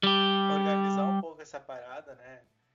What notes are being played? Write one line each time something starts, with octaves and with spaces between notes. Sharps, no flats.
G3 G4